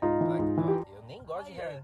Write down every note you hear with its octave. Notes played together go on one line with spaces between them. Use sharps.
G#2 D#4 F4
E3
G#2
E3
G4